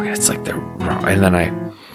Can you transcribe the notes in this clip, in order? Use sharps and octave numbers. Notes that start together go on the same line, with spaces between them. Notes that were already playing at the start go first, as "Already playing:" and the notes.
Already playing: G#3 G#4
E2 B2
E2 B2
E2 B2 F#3 F#4
F#3 F#4
F3 F4
A2 E3
A2 E3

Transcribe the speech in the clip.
And it's like, they're wrong. And then I,